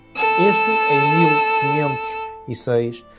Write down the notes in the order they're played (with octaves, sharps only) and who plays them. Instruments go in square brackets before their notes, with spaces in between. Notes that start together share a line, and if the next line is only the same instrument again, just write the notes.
[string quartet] A4 E6